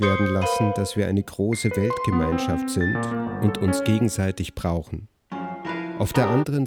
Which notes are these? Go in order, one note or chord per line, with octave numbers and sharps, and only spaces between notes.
C5 C6 D#6 G6 C7 C#7
A#4 B4 F5 B5 D#7
C7
B4
C6
B3
C4
A6
A#2
A#3
G1
A4
C#4
F#2 F3 C#4
F3 E4 A#4 B4 F5
C#3 B3 F#4 G4 A#4
D4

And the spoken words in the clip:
werden lassen, dass wir eine große Weltgemeinschaft sind und uns gegenseitig brauchen. Auf der anderen